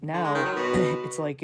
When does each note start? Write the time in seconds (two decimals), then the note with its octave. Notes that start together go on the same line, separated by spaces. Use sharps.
0.13 D3
0.24 G#3
0.35 D#3
0.45 F#3
0.56 B2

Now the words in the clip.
now it's like